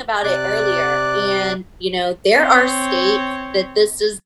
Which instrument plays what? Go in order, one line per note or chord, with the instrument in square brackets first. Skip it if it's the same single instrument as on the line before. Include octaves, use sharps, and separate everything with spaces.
[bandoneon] C3 D5 D6 F#6
[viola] C4 C#5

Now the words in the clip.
about it earlier and you know, there are states that this is